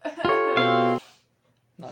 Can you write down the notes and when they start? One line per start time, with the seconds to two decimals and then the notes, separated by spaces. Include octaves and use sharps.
0.25 F4 G4 A4 C#5
0.57 B2 C4 F5